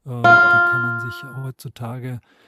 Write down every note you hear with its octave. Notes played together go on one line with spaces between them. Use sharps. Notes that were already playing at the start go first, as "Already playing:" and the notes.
F4